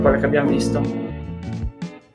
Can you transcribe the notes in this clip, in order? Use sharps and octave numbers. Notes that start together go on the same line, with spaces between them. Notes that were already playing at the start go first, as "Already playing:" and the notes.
Already playing: A2 F3 A3 D#5
A2 F3 A#3 C#4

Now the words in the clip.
quella che abbiamo visto.